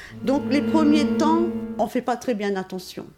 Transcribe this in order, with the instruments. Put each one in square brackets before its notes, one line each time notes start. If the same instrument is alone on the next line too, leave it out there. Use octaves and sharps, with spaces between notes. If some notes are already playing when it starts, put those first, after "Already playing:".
[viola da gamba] A2 A#3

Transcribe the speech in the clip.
Donc les premiers temps, on fait pas très bien attention.